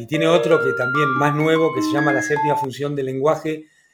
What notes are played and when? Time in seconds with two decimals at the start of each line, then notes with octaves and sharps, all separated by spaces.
0.14 D5
0.30 A#4
0.51 F6
0.81 F6
0.95 D6
1.16 D4
1.40 C#7
1.56 C6
1.77 D#4
1.98 G#6
2.09 C7
2.36 A5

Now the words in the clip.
Y tiene otro que también más nuevo, que se llama La séptima función del lenguaje,